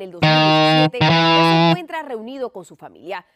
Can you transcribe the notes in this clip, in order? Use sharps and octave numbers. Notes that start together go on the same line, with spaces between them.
D#3
D#3
E3